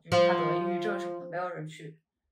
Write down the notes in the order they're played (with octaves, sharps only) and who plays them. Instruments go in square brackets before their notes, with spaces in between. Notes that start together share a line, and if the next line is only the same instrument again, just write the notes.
[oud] F3